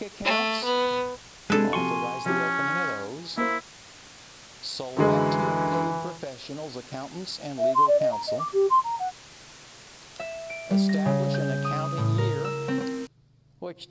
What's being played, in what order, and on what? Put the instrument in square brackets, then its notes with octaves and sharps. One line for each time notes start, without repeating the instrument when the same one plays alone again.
[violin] A3
B3
[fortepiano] C3 D4 G#5 [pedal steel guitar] G#3 [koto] A4 B4
[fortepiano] C3 F3 F#4 [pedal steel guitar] G#5 C6 C#6
[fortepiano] F3 E4 G4 [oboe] C#4
[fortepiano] A#3 C5 [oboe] E4
[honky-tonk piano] F#2 D3 G#3 [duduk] E3
[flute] E5
C6
D5
D#5
A#5
D#5
D6
G4
C6
A#5
F#5
[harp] E5
D7
G3
A#6
C#3
G6
D#6
A2
A#4
E6
C4
C4